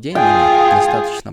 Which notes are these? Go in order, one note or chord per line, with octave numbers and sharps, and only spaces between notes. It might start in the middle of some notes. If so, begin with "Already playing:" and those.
F4 G#4 G5